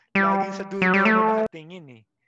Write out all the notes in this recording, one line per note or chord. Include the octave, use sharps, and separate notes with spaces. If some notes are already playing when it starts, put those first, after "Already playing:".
G3
F#3
G3
A3